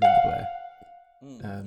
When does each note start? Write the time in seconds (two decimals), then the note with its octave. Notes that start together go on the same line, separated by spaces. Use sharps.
0.02 F5 F#5